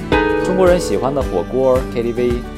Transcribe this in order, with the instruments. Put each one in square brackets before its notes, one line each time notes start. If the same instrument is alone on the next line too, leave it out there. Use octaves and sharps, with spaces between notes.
[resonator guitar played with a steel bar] D#4 G#5 [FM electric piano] G#4 A4 [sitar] B4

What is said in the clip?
中国人喜欢的火锅、KTV、